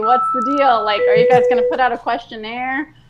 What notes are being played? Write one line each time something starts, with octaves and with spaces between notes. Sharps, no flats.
E6
B4